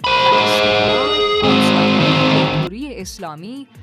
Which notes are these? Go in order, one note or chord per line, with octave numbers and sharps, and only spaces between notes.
C5 B5
G#4 C5
G#4
G#2 C4
D#3 C4